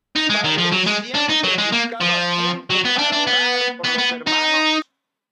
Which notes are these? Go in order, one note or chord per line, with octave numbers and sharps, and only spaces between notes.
D#4
G#3
D#3
F3
F#3
G#3
D4
D#4
F#3
G#3
A#3
F3
F#3
B3
D4
D4
B3
B3
B3
D#4